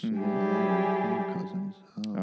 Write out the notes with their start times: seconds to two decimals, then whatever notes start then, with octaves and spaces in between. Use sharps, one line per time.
0.19 F#3 G3 E4 G4 G#4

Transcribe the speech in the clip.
So we have a lot of lot of cousins. Um, Mm-hmm.